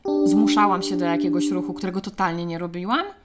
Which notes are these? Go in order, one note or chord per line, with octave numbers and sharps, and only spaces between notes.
D4 G4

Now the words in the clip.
zmuszałam się do jakiegoś ruchu, którego totalnie nie robiłam?